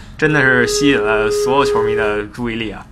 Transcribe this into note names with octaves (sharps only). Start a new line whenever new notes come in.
G#4